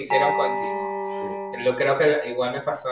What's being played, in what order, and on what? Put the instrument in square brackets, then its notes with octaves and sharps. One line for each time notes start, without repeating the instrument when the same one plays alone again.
[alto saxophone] G3 [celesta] G#5 [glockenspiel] A#5 B6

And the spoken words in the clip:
hicieron contigo. Sí. Lo creo que igual me pasó